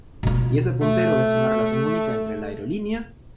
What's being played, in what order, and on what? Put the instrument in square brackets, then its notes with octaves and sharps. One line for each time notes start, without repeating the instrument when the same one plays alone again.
[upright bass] B2 F4
[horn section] A3